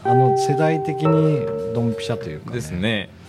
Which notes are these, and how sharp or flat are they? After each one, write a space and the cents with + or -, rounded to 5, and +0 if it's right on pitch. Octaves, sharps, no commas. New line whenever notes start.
G4 +0 G5 -20
A#4 -25 C#5 +0 E6 +0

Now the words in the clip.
あの世代的にドンピシャというか、ね、ですね。